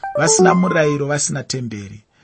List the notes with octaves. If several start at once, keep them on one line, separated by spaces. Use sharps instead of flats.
G5
D5
A4
F#4
C6